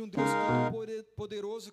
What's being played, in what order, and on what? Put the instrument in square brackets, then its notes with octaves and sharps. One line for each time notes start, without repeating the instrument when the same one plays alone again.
[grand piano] C#3 [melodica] G#3 D#4 A#4 F5
[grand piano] B2